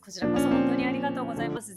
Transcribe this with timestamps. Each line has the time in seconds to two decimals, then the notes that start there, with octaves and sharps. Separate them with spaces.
0.22 A#2 F3 D4
0.36 C#4
0.51 C4
1.37 D3 F3